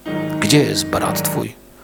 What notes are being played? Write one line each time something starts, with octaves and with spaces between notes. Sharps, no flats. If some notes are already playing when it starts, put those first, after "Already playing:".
G#2 D#3 F#3 D#4
G#2 D#3 F#3 D4